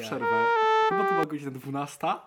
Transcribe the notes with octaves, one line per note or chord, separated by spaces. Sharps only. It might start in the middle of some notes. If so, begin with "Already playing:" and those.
A#4
A4
G4